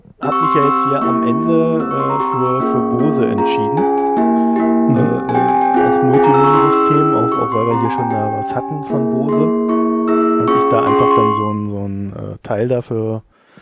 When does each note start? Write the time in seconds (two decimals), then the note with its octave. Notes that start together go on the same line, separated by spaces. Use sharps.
0.23 C4 G4 E6
0.32 C#6
0.43 C6
0.52 C#6
0.62 C4 G4 E6
1.02 A#3 E4 G4 C#6
1.41 A#3 E4 G4
1.80 C4 G4 E6
1.91 C#6
2.00 C6
2.10 A#5
2.19 C4 G4 C#6
2.32 E6
2.46 C#6
2.59 A#3 C#4 F4 G#4
2.99 A#3 C#4 F4 G#4
3.38 C#4 F4 G#4 A#5
3.77 C#4 F4 G#4 G#5
3.98 G#5
4.17 A#3 E4 G4 G#5
4.56 A#3 E4 G4
4.96 C4 G4
5.29 G#5
5.35 C4 G4 G5
5.49 G#5
5.61 G5
5.74 C4 F4 G#4
6.13 C4 F4 G#4 G#5
6.24 A#5
6.34 E6
6.44 C#6
6.53 C#4 E4 G#4 C6
6.73 E6
6.92 C#4 E4 G#4 E6
7.32 C4 G4 C#6
7.52 C6
7.71 C4 G4 A#5
7.85 G#5
7.98 G5
8.10 C#4 G4 G5
8.50 C#4 G4 G#5
8.90 A#3 E4 G#4
9.29 A#3 E4 G#4 C6
9.68 A#3 E4 G#4 C#6
10.08 A#3 E4 G#4 E6
10.48 C#4 F4 G#4 C#6
10.87 C#4 F4 G#4 C6
10.99 C#6
11.11 C6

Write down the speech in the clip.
habe mich ja jetzt hier am Ende äh, für, für Bose entschieden. Mhm. Äh, äh als Multiroom-System, auch, auch weil wir hier schon da was hatten von Bose. Und ich da einfach dann so ein, so ein äh, Teil dafür